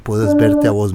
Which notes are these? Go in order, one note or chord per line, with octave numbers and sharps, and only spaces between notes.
D4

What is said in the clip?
puedes verte a vos